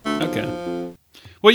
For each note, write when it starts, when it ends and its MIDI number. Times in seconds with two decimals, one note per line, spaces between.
0.05 0.16 38
0.05 0.19 57
0.20 0.53 35
0.20 0.88 53
0.66 0.88 41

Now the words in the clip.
Okay. Well,